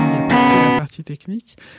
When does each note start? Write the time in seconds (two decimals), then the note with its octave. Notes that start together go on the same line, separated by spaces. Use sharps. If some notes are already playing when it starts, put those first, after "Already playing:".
Already playing: D#3 F#3 A#3 C#4
0.30 C#3 B3
0.50 B2